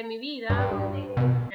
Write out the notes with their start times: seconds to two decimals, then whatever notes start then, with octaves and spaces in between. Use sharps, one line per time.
0.50 G2
1.17 B2